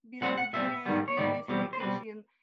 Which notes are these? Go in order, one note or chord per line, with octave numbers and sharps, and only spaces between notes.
A#2 G3 C4 F#5
F#5
A#2 G3 C4 E5
G#2 D#3 G3 B3
C#5
G#2 D#3 G3 B3 D5
E2 B2 G3 C4
C5
B2 G3 C4 B4